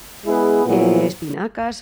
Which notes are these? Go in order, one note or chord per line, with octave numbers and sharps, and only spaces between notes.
G#3 B3 E4 G#4 B4
A#2 F#3 B3 E4 G#4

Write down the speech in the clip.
Eh, espinacas,